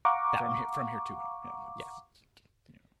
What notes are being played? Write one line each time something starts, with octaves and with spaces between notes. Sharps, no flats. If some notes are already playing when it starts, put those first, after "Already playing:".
F5 F#5 A#5 C#6 D6